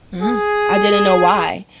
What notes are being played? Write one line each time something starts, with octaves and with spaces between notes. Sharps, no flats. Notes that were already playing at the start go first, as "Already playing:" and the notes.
G#4